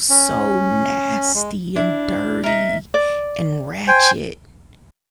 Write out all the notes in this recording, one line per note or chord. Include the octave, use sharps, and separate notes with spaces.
C#4
G#3
D4 E4
D#4 A#4 E5
D5
C5 G5 G#5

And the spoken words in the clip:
so nasty and dirty and ratchet,